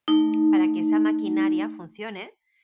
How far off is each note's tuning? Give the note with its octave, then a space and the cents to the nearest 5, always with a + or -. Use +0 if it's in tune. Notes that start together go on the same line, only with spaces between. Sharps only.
A3 +0 D#4 +0